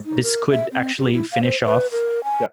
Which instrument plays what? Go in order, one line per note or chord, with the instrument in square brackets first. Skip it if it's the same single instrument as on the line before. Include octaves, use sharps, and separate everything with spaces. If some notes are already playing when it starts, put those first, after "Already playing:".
[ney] D#4
A#4
E5
C4
G4
E4
F5
C5
B4
A#4
G#5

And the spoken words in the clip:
this could actually finish off yeah.